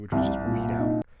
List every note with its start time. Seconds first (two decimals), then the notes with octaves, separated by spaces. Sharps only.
0.12 C2
0.46 A#2
0.80 D#4